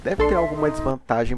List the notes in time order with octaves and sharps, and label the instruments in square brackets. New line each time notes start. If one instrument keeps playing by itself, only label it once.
[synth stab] A#1 A4 C6 [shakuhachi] D4
[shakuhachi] E5
D#4